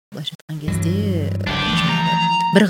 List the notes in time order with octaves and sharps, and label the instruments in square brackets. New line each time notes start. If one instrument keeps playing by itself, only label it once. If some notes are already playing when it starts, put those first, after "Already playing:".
[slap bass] G2 E3 F#3
[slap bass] F#1 [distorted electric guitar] D4 G4
[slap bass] E3 F3 A3
[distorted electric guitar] A#5